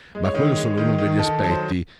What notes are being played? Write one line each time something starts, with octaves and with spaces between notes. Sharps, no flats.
G#3
C#5
D#3
G#3
D#3
D#3
D#3 A4
F#3 A4
C5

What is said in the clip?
ma quello è solo uno degli aspetti.